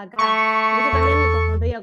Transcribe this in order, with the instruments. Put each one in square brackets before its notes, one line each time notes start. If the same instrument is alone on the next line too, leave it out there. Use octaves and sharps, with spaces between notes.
[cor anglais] A3 [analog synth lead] C#6
[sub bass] E2 [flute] A4